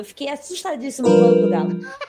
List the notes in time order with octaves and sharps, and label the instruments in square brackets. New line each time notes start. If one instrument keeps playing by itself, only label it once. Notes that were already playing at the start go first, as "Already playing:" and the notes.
[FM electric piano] F3 G3 D4 F4 A#4 B4